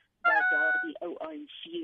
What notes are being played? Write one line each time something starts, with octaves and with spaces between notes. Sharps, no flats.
F5
A5
G#5
F#5